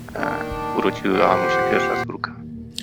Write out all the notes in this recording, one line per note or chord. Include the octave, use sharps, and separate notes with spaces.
D#3 D4
F2 G4 C5 F#5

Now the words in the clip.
e, urodziła mu się pierwsza córka.